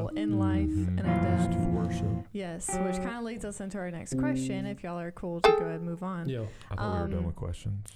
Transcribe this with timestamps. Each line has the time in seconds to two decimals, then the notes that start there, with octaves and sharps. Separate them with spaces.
0.11 D#4
1.04 F2 A#2 E3 F4
2.69 F#3 G4
4.12 C3
5.44 G#4 A4 G5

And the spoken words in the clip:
Yeah. in life Mhm. and in death. to worship Yes, which kind of leads us into our next question. If y'all are cool to go ahead and move on. yeah. I thought we were done Um, with questions.